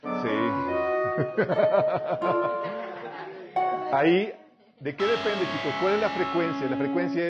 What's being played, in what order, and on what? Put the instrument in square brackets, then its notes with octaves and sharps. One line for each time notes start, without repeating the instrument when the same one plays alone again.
[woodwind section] G#2 D3 F#3 B3 A4 D6
C#4 F4 B4
F#4 D#5
[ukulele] A4 D#5
F4 A4 D5
F#4 F#5
[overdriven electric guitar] C#4 E5